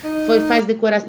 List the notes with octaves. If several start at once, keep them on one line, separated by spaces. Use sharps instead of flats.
D#4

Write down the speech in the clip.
foi, faz decoração.